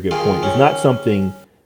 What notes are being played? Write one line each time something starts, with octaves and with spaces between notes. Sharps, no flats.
D#3 F4 G#4
C#4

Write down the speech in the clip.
good point. It's not something